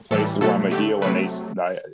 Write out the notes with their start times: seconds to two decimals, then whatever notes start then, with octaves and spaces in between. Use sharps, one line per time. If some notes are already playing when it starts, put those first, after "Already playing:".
0.11 A2 E3 G3 A4
0.41 B2 F#3 A3 A4
0.72 D3 A3 G4
1.02 C3 F#3 A3 B4